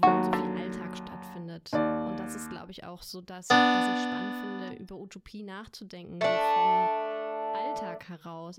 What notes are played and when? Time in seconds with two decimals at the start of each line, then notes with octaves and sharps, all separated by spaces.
0.03 D#2 F#3 F#4
0.33 D3
1.73 D#2 D5
3.50 B3 D4
6.21 A3 D4